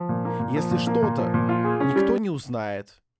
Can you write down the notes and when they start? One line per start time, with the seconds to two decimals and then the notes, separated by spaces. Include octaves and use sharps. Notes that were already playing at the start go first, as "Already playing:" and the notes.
Already playing: F3
0.09 A#2
0.25 A#3
0.40 A#2
0.56 F3
0.71 A#2
0.87 A#3
1.02 A#2
1.18 F3
1.34 A#2
1.49 F4
1.64 G#4
1.80 C#4
1.96 G3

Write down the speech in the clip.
Если что-то никто не узнает,